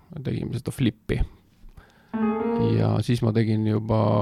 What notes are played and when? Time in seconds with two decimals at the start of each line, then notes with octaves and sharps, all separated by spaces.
2.13 A3
2.22 G#4
2.31 A4
2.40 A#3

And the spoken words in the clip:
tegime seda flippi. ja siis ma tegin juba